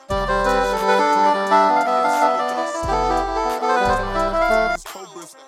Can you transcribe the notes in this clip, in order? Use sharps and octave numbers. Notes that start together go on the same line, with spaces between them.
G3 D5
G3 C5
C4 B4
G3
A4
G3
B4
D4 A4
G3
D5
G3
D4 E5
B3
F5
B3 E5
D4 F5
B3 E5
B3 D5
E4 D5
E4
G4
B3 A4
E4 G4
E4
A4
B3
B3 A4
C5
G3 B4
C5
G3 D5
E4 E5
E4 E5
F5
A3